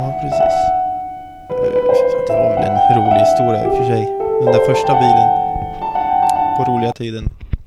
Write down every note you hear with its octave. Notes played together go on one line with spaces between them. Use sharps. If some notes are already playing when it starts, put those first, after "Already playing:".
Already playing: E5 F#5
E5
F#5
B4
B4
B4
C5
E5
F#5
G5
F#5
F#5
E5
G4
A4
C5
A5
G5
F#5
G5
A5
F#5
G5
A5
F#5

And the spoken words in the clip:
Ja, precis. Eh, så det var väl en rolig historia i och för sig. Den där första bilen på roliga tiden.